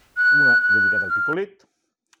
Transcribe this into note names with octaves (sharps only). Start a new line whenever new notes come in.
F#6
F#6
F6